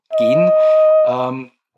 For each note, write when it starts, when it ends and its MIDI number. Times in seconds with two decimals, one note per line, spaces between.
0.13 1.23 75